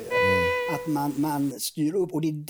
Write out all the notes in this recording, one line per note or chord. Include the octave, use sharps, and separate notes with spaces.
B4